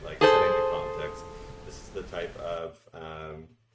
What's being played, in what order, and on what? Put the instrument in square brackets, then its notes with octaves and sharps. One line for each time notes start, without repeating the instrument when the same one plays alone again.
[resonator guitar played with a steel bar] G#4 A4 C5